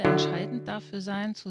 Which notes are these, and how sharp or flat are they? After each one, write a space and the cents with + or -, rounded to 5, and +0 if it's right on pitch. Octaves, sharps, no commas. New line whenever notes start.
D3 +20 F#3 +10 E4 +45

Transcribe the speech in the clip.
entscheidend dafür sein, zu